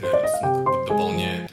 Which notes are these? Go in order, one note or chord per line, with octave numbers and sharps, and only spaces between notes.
C5
D5
D#5
F5
C3 G4 G5
C3 C5 C6
G#3 G#4 G#5
F3